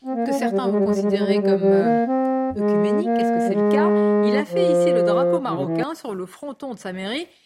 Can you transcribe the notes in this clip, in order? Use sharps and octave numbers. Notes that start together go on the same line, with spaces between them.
C4
A#3
C#4
A#3
G3
G3
G#3
G3
G#3
G3
G#3
G3
G#3
G3
G#3
G3
G3
A#3
C4
G#3
A#3
G3
G#3
F3
E3
C#3
E3